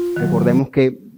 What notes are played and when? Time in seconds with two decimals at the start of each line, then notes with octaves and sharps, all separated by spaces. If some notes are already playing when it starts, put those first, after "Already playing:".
Already playing: F4
0.16 D#3 F#3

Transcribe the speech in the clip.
Recordemos que